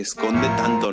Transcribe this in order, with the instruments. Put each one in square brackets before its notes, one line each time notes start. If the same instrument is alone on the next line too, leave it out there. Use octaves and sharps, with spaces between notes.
[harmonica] A3 A#3 G4
[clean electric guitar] A2 F3 [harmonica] C#4 E4 A#4
[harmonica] F4 A#4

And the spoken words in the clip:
esconde tanto,